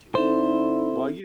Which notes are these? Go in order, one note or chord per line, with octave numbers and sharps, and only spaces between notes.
D3 C4 D#4 E4 A4 C5